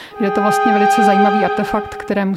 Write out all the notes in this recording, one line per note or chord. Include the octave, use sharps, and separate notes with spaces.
G#4 G5